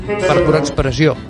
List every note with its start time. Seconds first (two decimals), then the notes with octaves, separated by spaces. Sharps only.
0.08 G#3
0.21 F#3
0.33 F3
0.42 D#3
0.51 C#3
0.61 D3